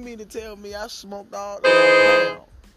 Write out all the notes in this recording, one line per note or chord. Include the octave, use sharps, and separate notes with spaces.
E3 D#4 G#4 C5